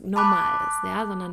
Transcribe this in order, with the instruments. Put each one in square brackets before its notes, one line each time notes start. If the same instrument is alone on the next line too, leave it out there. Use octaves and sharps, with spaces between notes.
[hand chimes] A5 B5 D6 F#6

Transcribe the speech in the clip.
normal ist, ja, sondern